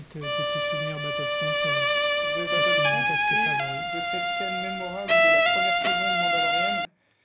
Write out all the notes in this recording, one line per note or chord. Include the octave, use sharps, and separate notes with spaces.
D5
D5
D5
G#5
F5
E5
F5
F5